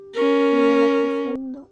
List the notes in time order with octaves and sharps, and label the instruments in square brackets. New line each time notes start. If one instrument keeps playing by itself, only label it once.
[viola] C#4 A#4